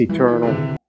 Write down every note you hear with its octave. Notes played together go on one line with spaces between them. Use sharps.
E3 G3
E3
C3
D3 D4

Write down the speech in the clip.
eternal